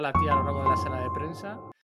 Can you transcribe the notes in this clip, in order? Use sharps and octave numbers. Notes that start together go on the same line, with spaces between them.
F2 C#3 F3 A#3 C#6
C6
C6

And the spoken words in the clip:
la tía a lo largo de la sala de prensa